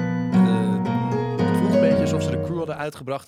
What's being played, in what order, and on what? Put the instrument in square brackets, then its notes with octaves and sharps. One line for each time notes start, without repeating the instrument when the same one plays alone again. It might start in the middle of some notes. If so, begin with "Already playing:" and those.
Already playing: [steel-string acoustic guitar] A#2 F3 B3 B4
A#2 F#3 A#3
B2 A#3 A#4
G#4
G#2 F3 G#3 B3 A#4
D#5
C#5
F#2 D#3 A#3